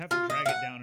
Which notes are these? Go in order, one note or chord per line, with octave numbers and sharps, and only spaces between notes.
F4
D#5
F5 F#5